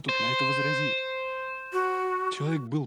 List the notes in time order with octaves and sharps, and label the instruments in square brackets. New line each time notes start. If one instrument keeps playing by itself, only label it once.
[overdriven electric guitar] C5
[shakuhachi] F#4